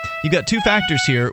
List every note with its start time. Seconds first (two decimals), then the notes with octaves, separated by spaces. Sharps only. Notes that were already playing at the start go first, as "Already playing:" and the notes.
Already playing: E5
0.56 G#5
0.64 F#5
0.79 F#5
0.94 F#5